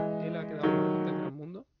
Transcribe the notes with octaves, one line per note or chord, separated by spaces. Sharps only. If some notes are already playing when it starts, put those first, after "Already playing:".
Already playing: E3 G#3
D#3 F#3